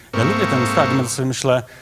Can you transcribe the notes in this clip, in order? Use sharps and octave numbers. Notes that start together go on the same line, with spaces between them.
G#2 A3 A#3 C4 C#6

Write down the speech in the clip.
Ja lubię ten fragment, sobie myślę,